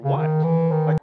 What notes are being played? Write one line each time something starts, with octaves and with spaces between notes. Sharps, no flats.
C#3
D#3
E3
D#3